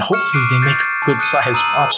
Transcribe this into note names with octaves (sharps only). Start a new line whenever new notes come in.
C#6 F6 C#7 E7
D6 F#6 C7 D7 D#7
G6 A6 C7 C#7
A5
D#6 F#6 C#7 D#7
A#5 D#6 E6 D#7 F#7